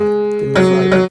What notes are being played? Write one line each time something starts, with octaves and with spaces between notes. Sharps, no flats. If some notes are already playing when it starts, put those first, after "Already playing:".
Already playing: G#3
F#3
F#3